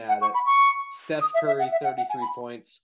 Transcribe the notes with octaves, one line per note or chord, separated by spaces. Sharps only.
F#5
C#6
B5
C#6
D#6
E5
E5
F#5
E5
F#5
F#5
G#5
B5